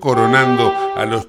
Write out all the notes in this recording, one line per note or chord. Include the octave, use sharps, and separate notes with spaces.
G4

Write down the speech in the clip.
coronando a los